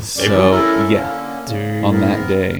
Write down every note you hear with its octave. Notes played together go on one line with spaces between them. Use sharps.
F#2 G3 C#4 D5
C#4 E4 A4 A#4
D3 A#3 C#4
C#3
B3 C4 A#4